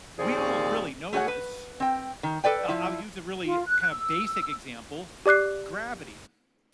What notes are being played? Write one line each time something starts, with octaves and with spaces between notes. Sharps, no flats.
D#2 A#2 F3 C4 G#4 D5
A3 F#4 G#4 C#5 F#5
B4
C4 G5
D#3
A4 B4 D5 G5
F3 E4
F4
F#6
E6
G4 D5 D6 F#6 C7